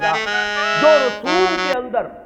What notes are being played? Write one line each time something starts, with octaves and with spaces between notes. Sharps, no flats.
G#3 G#5
A3
G#3
F#5
D5
E5
F#3
F#3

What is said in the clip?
گا۔ جو رسوم کے اندر